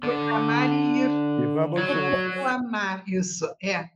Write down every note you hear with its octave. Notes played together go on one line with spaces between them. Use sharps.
D3
F#3